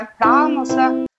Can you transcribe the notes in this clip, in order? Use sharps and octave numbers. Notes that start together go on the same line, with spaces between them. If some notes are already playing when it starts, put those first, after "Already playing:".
C4 E4
C4 E4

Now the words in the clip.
en plan, og så